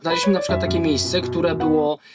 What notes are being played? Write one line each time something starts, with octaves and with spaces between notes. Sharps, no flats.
B4
C#5
D5
F#2 E5
F#2
F#2
B2
B2
E2
B3 F#5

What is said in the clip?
Znaleźliśmy na przykład takie miejsce, które było